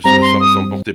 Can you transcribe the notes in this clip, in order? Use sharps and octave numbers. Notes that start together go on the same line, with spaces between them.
G2 G3 C4 A#5
C6
D#6